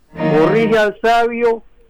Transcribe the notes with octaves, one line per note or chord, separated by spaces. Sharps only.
D#3 F#3 A#3 D#4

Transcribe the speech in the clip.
corrige al sabio